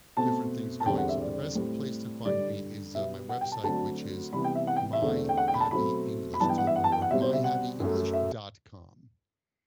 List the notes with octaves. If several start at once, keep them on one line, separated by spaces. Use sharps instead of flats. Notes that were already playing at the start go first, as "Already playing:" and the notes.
B2 A3 C4 A5
A5
E2 D3 G3 C4 G5
F#5
E5
D5
A2 G3 C4
G2 D3 G3 D5
B2 G3 B3 E5
F#5
G5
A5
D2 D3 F#3 C4 A5
C2 C3 E3 B3 B5
G5
E5
F#5
G5
E5
E2 D3 A3 C4
G5
F#5
G5
B5
A5
B2 F#3 A3 C4 B5
B5
G2 E3 B3 A5
G5
F#5
E5
F#5
A5
G5
F#5
B2 G3 C4 E5
C5
E5
F#5
F#2 F#3 A3
E5